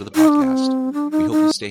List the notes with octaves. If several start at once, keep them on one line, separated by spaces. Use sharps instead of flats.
D#4
D4
C4
D4
D#4
D#4